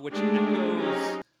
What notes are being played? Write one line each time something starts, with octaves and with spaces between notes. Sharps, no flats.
G#3 A3 D4 D#4 G4 G#4
F#3 C4 C#4 D#4 G4